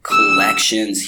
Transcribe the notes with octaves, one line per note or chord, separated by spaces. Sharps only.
E6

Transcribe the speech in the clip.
collections.